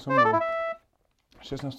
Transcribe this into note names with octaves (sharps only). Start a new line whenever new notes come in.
C5
D5
A4
E4
E5